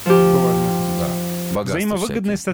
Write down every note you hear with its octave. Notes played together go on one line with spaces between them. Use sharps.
F3 G4